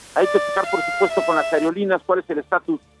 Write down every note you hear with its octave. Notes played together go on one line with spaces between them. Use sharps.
D5
F5
E5